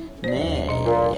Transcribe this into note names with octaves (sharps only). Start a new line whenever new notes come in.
C5 D5
D#2
B2 D#5 A#5
A#2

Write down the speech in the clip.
né?